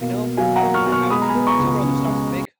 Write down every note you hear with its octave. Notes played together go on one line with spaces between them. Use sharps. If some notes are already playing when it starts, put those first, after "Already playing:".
Already playing: B2 A#3 F5
B2
F#3 F5 G#5
F#5 A#5
A#3
C#6 F6
B2
C#6 F6
G#3 B5 D#6
A#5
G#5 B5
B3
A#5 C#6
C#2
C#3
G#3